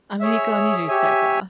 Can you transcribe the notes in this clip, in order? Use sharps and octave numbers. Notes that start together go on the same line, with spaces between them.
G#4 C#5 E5
G4 C#5 E5 G#5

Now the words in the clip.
アメリカは21歳から。